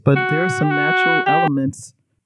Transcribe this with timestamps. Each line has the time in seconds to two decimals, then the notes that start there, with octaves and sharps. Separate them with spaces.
0.16 F#4
0.63 G4
0.71 F#4
1.26 G4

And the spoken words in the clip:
But there are some natural elements.